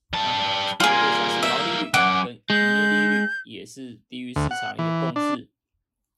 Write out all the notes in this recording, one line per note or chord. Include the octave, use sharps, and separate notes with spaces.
G3 A5
G3 A#3 F4 G#4
E5
C2 F#2 F#5 D6
G#3 G6
D2
F#5
E3
D4